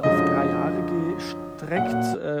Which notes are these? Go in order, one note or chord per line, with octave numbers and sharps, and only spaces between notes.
F#2 D3 F3 G#3 D#5
A#2 F#3 F#5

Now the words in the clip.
auf drei Jahre gestellt gestreckt äh,